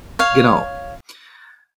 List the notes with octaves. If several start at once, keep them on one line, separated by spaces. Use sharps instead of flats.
C#5 F5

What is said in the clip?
Genau.